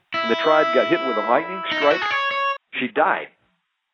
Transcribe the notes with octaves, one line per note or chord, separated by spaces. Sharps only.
E4
D#4
E4
F#4
G#4
C#5
C#5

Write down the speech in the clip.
in the tribe got hit with a lightning strike. She died.